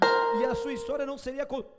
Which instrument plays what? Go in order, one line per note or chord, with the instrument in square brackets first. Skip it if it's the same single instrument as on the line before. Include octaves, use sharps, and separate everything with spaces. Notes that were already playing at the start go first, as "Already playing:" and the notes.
[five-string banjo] A#4 C5